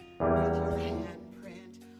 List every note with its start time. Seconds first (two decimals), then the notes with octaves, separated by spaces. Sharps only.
0.20 E2 E3 G3 A#3 E4